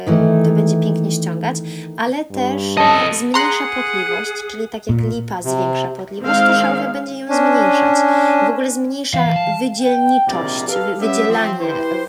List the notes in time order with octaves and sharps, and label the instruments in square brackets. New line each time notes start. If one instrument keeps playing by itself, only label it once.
[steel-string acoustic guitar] D#3 E3 A3
[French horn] G2
[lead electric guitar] A4 D#5 [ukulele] A5
[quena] G#4 [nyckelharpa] F#5 [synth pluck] A#5 C6 F#6
[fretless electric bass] A#2
[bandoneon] C3
[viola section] D#3 G#3 C4 F5
[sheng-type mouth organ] C#4 D4
[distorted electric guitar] E3 E4 [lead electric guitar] F5
[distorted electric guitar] A5
[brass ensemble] G5
A#1 G#2 C3 G3 A#3 D5
G4 A4 B4 F5
G3 B3 C#4 G4 E5
F3 C4
E4 G4 B4 C5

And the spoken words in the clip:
y, to będzie pięknie ściągać, ale też zmniejsza potliwość, czyli tak jak lipa zwiększa potliwość, to szałwia będzie ją zmniejszać. W ogóle zmniejsza wydzielniczość, wydzielanie